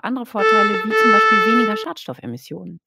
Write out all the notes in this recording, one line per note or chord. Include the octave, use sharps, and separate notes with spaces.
A4
A4